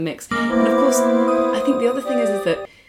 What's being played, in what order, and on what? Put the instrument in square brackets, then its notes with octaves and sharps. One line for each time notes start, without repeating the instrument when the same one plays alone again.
[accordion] C#3 G#3 [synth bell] A#3 D6
[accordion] B3 E4 [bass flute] C5
[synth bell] D#6
[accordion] G4 D5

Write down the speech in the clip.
mix. And of course, I think the other thing is is that